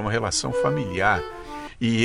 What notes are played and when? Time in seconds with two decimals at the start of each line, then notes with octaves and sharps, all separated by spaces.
0.20 E4
0.31 D#4
0.41 D4
0.51 C#4 B4
0.67 D4
0.83 E4
0.98 F4
1.09 G4
1.13 F#4 A4
1.29 F4
1.45 D4